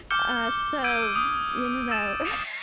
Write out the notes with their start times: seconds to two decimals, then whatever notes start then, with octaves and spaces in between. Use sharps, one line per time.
0.11 D6 F6 G6 C#7 G7
0.84 E6 G6 G#6 D7 D#7
1.15 D#6
1.91 E6 A6 E7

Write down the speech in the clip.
э, с, я не знаю,